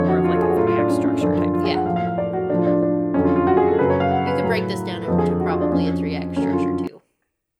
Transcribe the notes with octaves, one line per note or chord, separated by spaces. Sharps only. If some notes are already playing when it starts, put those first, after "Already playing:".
Already playing: F2 D3 F3 C#5
F#4
F4
A4
G#4
F#4
A2 F#3 F4
F4
D4
C#4
C#4
F#2 D3 F3 D4
F4
F4
G#4
F#5
A2 F3 F5
F5
F5
D5
F#4
A2 F3 D4
F4
D4
D4
F2 D3 F#3 C#4
F4
F4
F#4
G#4
A4
F#2 C#3 F#3 B4
C#5
F5
F#5
B4
A2 F#3
B4
F2 D3 F3 A4
G#4
G#4
F#4
F4
D4
F2 F3 C#4
F#2 D3 F#3 C#4
F4